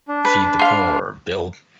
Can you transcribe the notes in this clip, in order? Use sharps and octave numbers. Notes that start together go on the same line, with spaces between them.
D4
B4
F5 C6